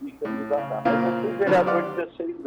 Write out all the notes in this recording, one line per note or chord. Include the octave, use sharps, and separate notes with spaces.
A2
C#3
A#2 C#3 A#3 C4 F4
B2 D#3 F#3 B3 C4
G4 C5 D5 F5 F#5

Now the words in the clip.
me candidatar, mas eu fui vereador de 16